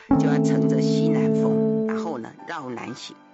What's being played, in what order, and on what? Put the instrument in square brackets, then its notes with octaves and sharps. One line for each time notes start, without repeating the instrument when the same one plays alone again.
[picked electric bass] D#3 C4 C#4 [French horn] A3